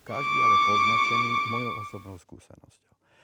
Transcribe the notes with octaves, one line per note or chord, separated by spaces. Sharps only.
C#6 D6